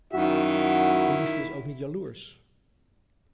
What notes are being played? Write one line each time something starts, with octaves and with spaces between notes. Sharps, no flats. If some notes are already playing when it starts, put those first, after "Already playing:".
F#2 D#3 E4 F#4 E5